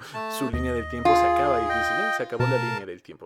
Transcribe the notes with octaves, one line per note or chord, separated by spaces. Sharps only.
A3 A5
D#2 D#5
F4 G#4
D#5 G5
B2 A#4 A5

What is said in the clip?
su línea del tiempo se acaba y dice, ya, se acabó la línea del tiempo.